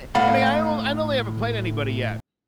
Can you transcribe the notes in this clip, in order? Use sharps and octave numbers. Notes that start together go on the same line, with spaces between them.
A2 B3 D5 F5 F#5 B5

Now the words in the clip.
again, I know I know they haven't played anybody yet,